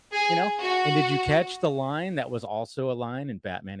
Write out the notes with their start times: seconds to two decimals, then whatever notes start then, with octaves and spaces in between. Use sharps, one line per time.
0.12 G#4
0.62 F#4